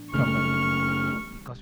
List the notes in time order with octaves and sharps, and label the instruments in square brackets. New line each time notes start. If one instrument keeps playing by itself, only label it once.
[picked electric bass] F#1 C#3 A3 [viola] C#6 [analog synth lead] F6